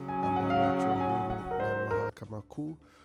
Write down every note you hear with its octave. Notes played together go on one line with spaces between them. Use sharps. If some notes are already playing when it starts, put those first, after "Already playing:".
Already playing: C#3 F#3 C#4
G#5
G#5
F#5
F5
F#5
F#5
G#5
F#5
A#4
C5
A#4